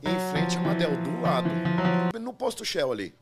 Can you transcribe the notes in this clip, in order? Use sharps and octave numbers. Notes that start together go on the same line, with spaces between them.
F#3
F3
E3
F3
E3
F3
F#3
F3